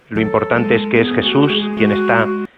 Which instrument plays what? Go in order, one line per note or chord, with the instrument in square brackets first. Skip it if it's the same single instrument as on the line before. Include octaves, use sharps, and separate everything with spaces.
[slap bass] F#3 [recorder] A4
[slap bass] G#3
[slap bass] B3 [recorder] G#4
[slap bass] A3 [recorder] F#4
[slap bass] G#3 [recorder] G#4
[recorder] G#4
[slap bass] G#3 [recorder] F#4
[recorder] F#4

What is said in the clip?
Lo importante es que es Jesús quien está